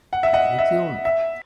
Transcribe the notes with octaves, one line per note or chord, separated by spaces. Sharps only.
F#5
E5
D#5 F#5
E5
E5